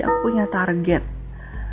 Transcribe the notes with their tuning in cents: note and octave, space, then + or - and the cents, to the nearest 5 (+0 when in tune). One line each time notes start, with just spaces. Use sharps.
E4 +0 B4 -25 D#6 -15